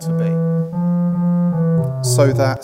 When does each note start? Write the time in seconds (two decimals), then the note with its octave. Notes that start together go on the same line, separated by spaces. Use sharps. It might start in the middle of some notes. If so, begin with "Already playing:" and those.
Already playing: E3
0.72 F3
1.12 F3
1.52 E3
1.77 C3
2.04 B2
2.30 A#2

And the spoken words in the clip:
to be, so that